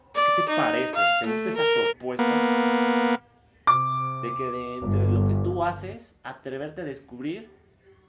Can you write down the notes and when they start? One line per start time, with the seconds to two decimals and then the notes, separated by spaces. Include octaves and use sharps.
0.15 D5
0.49 D#4
0.95 F5
1.26 A3
1.56 A#4
2.19 A#3 B3
3.67 C3 D6
4.82 G1